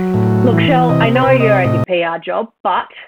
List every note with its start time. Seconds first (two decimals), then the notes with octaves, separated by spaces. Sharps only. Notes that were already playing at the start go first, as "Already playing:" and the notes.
Already playing: F#3
0.14 A2
0.53 E3
0.89 C3 D#5
1.15 C5
1.22 B4
1.27 C3 C5
1.40 D#5
1.64 A2 D#5